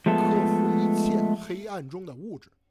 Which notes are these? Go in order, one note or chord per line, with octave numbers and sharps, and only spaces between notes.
F3 G#3 A3 B3 A4